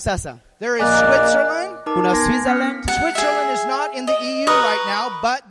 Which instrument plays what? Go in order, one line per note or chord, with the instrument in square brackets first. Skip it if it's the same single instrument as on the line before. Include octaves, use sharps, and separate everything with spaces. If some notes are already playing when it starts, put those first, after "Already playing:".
[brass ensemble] A#1 A#3 [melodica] D5 [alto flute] D#5 [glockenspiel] G#5 F#6
[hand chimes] D#4 A#4 A5 D6
B3 G#5 C6 G#6 A#6
B3 C#4 F6 B6 C#7
[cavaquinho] F#5
G#4 E5
D#5
A#4 B4 C#6 D#6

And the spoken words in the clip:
sasa. There is Switzerland. Kuna Switzerland. Switzerland is not in the EU right now, but